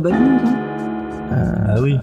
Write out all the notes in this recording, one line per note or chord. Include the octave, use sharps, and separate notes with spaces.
D2 E3 D#4 G#4 A6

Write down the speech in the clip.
Bat News. Hein. Euh, Ah oui.